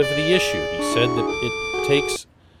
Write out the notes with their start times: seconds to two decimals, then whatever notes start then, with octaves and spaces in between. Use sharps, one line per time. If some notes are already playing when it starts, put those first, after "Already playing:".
Already playing: G#4 D5
0.33 G#4
0.79 D4 C#6
0.92 E4
1.05 F#4
1.17 G#4
1.29 A4 D6
1.74 F#4
1.78 G#4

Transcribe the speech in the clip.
of the issue. He said that it takes